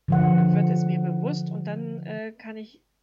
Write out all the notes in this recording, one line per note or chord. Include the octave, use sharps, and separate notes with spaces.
D3 F3 F#5